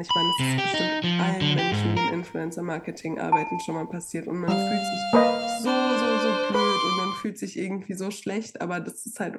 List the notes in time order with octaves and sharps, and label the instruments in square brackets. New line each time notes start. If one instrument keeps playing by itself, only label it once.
[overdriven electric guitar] B5
C3
G4
D#4
F3
D3
G4
G#2
A#4
[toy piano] A5
[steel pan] G3 [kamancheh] F5
[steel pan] A#3 B4 D#5
[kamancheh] D4 C5
[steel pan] B4 [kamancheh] C6 D6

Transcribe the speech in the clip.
Ich meine, das ist bestimmt allen Menschen, die im Influencer-Marketing arbeiten, schon mal passiert und man fühlt sich so, so, so blöd und man fühlt sich irgendwie so schlecht, aber das ist halt